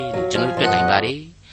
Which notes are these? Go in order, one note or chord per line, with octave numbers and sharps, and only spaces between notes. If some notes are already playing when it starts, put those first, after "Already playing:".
Already playing: C#5 F5
F#3
F3 F5 G#5
F3
D#5 F#5
F2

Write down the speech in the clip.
လို့ကျွန်တော်တို့တွေ့နိုင်ပါတယ်